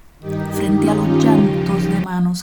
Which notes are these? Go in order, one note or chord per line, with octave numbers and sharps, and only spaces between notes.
G2 D#3 D#4 G4
C#4 F4
D#2 C#3 F3 D#4 G4